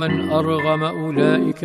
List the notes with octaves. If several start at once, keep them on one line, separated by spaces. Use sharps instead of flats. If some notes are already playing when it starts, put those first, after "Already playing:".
F#2 E4 A6 B6 F#7
B5 A6 C7
F#3 G#3 C4 F4 G4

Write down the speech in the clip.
من أرغم أولئك